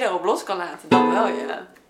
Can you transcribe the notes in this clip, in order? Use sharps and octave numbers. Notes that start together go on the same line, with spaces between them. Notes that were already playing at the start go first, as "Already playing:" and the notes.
B3 G#4 A4 C5 F#5 A#5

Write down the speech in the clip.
daarop los kan laten, dan wel, ja.